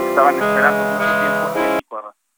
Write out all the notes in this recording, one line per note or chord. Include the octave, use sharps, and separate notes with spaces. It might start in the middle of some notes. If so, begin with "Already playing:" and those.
Already playing: E3 G3 C4 F4
C#3 E3 G#3
C#3 E3 G#3
F3 G#3 C#4 E4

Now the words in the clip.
que estaban esperando mucho tiempo en México a,